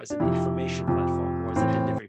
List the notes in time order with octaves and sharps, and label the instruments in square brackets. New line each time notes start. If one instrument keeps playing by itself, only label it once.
[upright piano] D4
F2 C3 F3 E4
F2 C3 F3
A2 E3 C4